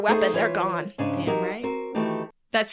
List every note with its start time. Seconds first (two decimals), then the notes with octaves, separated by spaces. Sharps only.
0.08 A3 D#4 G#4 A4 C5 F#5
0.33 E3 F4 C#5 E5
0.98 G#2 C#3 G#3 D4
1.27 F#3 D#4 F#4 G4 A#4
1.63 C4 F#4 A#4
1.95 D#3 E3 A3 F#4 G4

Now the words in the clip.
weapon, they're gone. Damn right. That's